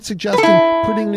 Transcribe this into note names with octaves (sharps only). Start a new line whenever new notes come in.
B4
A4
E4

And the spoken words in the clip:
suggesting putting it